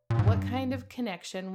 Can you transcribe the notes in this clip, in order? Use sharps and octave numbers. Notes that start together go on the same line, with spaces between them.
A#2
G#2
G2